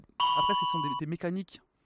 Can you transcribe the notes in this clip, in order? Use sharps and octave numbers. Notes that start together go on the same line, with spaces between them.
B5 C#6 F#7 G7